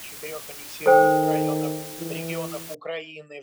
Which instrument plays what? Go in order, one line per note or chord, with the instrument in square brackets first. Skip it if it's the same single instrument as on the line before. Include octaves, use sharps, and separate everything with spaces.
[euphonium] D#3 [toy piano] A4 C5 G5
[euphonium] E3